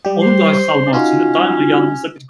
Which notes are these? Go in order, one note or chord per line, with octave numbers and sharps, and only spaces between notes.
G3 G4
C5
C#4 D#4 F4 F#4